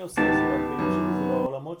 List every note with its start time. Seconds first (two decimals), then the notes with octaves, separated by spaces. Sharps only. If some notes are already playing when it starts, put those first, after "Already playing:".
0.17 C#2 G#2 D#3 B3 G4 A5
0.79 F#2 D#3